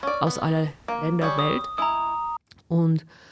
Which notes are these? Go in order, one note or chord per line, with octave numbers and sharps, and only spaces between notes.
C#4 D5
B3
A#3
G3 G#4 C#5
D#6
G#3 E4 A#5 D#6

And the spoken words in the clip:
aus aller Länder Welt. Und